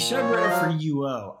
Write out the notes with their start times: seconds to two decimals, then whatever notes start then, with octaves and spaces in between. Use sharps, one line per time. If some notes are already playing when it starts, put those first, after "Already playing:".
Already playing: A#2
0.10 F3
0.16 C5
0.21 C#5
0.30 F3
0.37 C#5
0.43 D#5
0.50 F#3 F5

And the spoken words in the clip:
subreddit for UO,